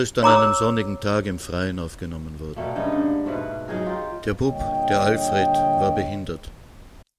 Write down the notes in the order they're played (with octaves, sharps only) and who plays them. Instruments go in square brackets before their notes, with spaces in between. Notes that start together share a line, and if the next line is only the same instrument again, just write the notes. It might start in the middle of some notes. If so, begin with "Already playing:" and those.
[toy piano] C#5 A#5 D6 E6
[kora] B2 G3 A3 A#3
G2 C#3 D#4 D#5
D3
G#2 B2 A3 B4
F#3 D#4 G#4 A#4
F4 G4
[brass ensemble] A#2 D3 G3 C#5 D#5 G5